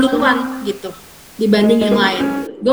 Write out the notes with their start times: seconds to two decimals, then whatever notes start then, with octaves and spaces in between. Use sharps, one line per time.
0.13 A#3
0.20 C4
1.63 G#3
1.81 G#3
1.91 A#3
2.20 C#4